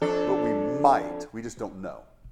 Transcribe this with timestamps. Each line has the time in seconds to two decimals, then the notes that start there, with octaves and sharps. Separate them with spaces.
0.01 F2 D4 A4